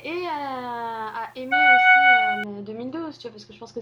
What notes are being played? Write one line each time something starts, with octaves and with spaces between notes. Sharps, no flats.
F#5